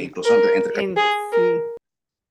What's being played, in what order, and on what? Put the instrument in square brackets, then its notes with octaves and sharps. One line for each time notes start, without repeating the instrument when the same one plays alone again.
[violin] A#4
G#4
A#4